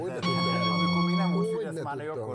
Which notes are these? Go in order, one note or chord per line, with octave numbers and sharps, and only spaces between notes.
F3 C#6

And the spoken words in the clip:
Hogy ne tudtam volna? Amikor még nem volt Hogy Fidesz, már akkor...